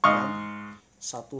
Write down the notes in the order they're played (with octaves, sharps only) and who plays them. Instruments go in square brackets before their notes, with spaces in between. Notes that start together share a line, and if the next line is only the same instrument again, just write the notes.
[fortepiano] G#2 D#5 F5 C#6